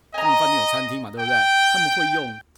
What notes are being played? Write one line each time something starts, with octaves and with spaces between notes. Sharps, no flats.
D#5 G#5 A#5
G5